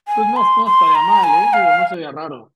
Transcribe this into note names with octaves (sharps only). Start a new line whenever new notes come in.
G#5
C6
C6
A#5
G#5
F5